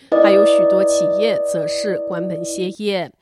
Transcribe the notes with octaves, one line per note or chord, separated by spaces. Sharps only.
E4 B4 D5 D#5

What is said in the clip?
还有许多企业则是关门歇业。